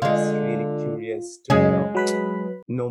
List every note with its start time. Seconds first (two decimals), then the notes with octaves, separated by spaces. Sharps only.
0.02 D3 G#3 F4
1.50 F#2 C#3 G#3 G#4
1.95 F#3 B4 B5